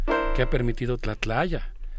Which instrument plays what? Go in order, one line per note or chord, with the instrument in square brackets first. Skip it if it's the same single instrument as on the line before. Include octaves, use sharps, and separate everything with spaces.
[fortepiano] D4 E4 A#4 C5